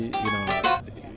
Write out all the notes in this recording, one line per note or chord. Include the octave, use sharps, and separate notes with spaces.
G4
G#5 C#6
G4 D5 E5
F4 F#4 B4 C5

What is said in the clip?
You know,